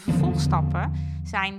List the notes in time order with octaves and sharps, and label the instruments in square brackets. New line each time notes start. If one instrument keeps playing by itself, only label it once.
[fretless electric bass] E2 D3 F3 B3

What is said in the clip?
vervolgstappen zijn